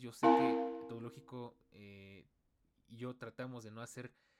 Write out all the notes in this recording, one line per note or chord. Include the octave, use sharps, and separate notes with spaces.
C4 E4 A#4 F5 G#5